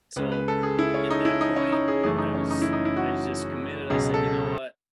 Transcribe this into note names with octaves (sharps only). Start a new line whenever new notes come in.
C#2 C#3 G#3 B4
B4
A4
G#4
E4
C#4
D#4
E4
D#4
C#4
D#4
G#4
F#1 F#2 E3 A3 G#4
D#4
C#4
D#4
E4
D#4
E4
F#4
C#2 B2 F#3 G#4
A4